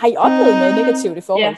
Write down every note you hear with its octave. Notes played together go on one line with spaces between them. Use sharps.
C4 D#4